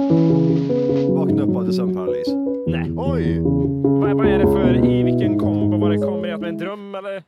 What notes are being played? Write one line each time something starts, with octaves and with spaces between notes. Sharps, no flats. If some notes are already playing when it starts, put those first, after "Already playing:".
Already playing: C#4
E3
C#3
C#3
B3
C#3
F#3
G#2
F#3
F#3
F#4
B4
C#4
B4
E2
E2
E2
E2
C#3
C#3
C#3
C#3
C#2
C#2
B2
B2
E4
G#2
G#2
G#2
G#3
C#5
G#3
E4